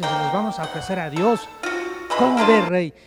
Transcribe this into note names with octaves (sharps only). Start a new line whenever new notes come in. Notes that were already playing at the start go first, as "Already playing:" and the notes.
A#3 G5
F#5
A4
F4 F#4
E3 G#3 B5
A#3 D4 F4 A5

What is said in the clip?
y se los vamos a ofrecer a Dios. ¿Cómo ve, rey?